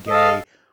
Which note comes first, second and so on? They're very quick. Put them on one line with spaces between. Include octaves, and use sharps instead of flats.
D#5 A4 F5